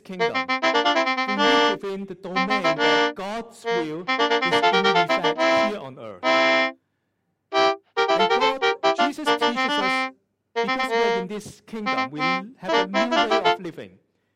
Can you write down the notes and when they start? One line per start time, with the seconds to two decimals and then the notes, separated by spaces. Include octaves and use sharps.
0.20 A#3
0.34 C4
0.49 C4
0.63 C4 E4
0.74 A#3 D4
0.85 D4 F4
0.95 C4 E4
1.06 C4
1.17 C4
1.28 C4
1.39 A#3 D4
2.36 C4
2.50 C4
2.64 C4 E4
2.79 A#3 D4
3.66 A#3
4.09 C4
4.19 A#3 D4
4.30 A#3 D4
4.42 C4
4.52 A#3 D4
4.63 F4 A4
4.73 G4 A#4
4.84 G4 A#4
4.95 F4 A4
5.09 C4 E4
5.24 A#3 D4
5.38 C4 E4
6.25 C4 E4
7.55 E4 G4
7.97 G4 A#4
8.08 E4 G4
8.19 F4 A4
8.30 G4 A#4
8.41 A4 C5
8.62 G4 A#4
8.84 E4 G4
8.99 D4 F4
9.27 A#3 D4
9.41 A#3 D4
9.57 C4
9.68 D4
9.81 C4
10.56 A#3
10.68 C4
10.79 C4
10.89 A#3
11.87 C4
11.97 C4
12.19 C4
12.68 E4
12.73 A#3 D4
12.95 C4 E4
13.12 E4
13.16 D4 F4
13.31 E4 G4
13.45 F4 A4